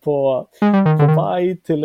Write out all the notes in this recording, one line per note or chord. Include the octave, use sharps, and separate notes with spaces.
G#3
G3
D#3
D3
D#3